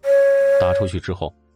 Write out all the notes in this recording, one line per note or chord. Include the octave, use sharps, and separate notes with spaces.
C#5